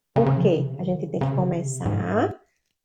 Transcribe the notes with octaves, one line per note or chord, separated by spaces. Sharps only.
C#3
C#3
F3
C#3
C3
C#3
D#3
C#3
C#3
D#3
C#3
C3
G#2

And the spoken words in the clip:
Por quê? A gente tem que começar